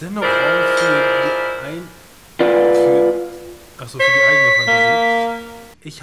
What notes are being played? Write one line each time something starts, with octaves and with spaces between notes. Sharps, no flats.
F3 G#3 E4 A#4 C5 D5
F4 B4 D5
C#5 B6
A#3